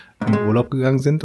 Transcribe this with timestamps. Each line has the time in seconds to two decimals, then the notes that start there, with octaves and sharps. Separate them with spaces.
0.21 G#2
0.27 C3
0.33 G#3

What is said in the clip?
in Urlaub gegangen sind.